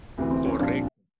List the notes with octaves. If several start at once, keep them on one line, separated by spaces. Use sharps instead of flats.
D2 C3 E3
C4
C#4
C2 A#2 F3 D4